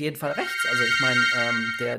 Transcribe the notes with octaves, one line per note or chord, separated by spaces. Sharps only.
F6 G6 A#6 C7 C#7